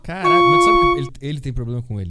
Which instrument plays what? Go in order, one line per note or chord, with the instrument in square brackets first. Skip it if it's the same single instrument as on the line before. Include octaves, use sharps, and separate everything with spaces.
[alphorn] F4 [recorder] C#6